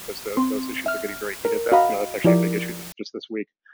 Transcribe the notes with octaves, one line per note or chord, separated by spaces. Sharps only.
C4 C6
E5 F6
A#4
F#4 D#5 F5 A#5 B5
F3 E4 G4 A#4 D5